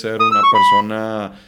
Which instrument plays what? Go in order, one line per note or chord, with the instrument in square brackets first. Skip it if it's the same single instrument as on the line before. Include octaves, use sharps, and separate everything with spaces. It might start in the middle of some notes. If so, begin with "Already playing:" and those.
[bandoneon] D#6
E6
C#6
B5